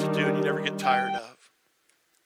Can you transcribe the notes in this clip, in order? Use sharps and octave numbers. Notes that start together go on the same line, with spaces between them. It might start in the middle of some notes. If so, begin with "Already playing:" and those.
Already playing: D#3 G3 D4
G5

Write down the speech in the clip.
to do and you never get tired of.